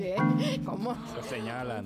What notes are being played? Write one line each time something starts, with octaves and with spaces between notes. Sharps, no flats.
D3 E3 A3 B3 D4